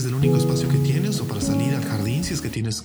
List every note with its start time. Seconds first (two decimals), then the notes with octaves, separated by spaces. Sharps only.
0.22 C#3 E3 B3 G#4
0.64 C#3 E4
1.42 D#3 G3 A#3 C#4
2.22 D#4 E4